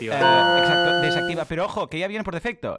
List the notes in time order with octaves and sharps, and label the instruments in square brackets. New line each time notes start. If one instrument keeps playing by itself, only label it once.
[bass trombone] F3 [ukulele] C5 A#5 [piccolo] F#6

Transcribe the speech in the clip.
Eh, exacto, desactiva. Pero ojo, que ya viene por defecto.